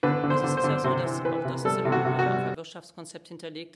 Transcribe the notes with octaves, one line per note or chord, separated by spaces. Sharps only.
D3 B4
D3
C5
D3
C5
D3
C3 C5
E3
E3 B4
C3
G3 A4
C3
F#4
C3
F#4
G3